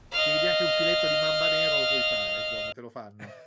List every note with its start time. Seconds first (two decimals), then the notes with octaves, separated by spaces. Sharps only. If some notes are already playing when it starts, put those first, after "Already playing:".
0.12 D#5 F5